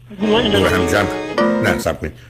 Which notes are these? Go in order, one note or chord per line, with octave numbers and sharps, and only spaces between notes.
F#2 D#4 G#4
F#3 A4
A3 B3 F4 A#4 C5 D5